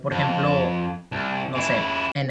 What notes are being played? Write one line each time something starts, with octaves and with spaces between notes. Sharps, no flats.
F2
C2
C#3 E4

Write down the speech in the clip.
por ejemplo, no sé, en